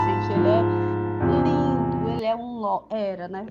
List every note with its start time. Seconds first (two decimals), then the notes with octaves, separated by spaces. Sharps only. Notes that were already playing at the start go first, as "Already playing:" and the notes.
Already playing: G#2 F3 A5 B5
0.34 G#2 F3
1.20 E2 C3 F3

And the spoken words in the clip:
Gente, ele é lindo, ele é um lo- era, né?